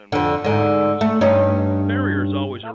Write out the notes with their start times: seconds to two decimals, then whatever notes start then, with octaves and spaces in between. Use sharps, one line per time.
0.12 F2 D3
0.44 G#2 D3
1.01 A3
1.21 G2 C#4 D#4